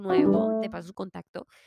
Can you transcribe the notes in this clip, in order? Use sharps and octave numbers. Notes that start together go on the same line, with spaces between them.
F#4
D4
G3
A3